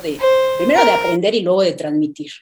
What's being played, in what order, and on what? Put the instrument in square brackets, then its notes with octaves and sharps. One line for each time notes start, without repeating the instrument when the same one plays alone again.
[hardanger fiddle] C5
A#4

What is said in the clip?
De, primero de aprender y luego de transmitir.